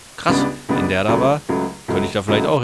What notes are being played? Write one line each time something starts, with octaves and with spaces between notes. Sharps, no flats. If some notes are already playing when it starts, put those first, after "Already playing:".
C#2 C#3 G3 B3 D4
C#2 C#3 G3 B3 D4
C#2 C#3 F#3 A3
C#2 C#3 F#3 A3
C#2 C#3 F#3 A3
C#2 C#3 F#3 A3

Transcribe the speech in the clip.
krass, wenn der da war, könnte ich da vielleicht auch